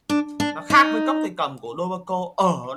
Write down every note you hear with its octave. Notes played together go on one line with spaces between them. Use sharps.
D4
D4
D#4